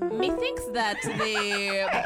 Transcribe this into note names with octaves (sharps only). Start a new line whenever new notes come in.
F4
A4
F#4
E4
B4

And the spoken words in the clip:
me thinks that the